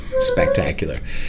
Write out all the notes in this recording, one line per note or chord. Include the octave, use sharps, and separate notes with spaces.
C5
B4
C5
C#5